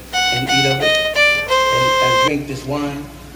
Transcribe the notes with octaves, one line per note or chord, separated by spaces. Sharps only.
F#5
F#5
D#5
D5
C5